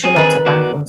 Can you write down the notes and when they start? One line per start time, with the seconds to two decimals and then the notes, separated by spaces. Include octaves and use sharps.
0.04 C4 G#4
0.16 D#3 B4
0.46 E2 F#4 D5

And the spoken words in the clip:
schon noch zur Bank und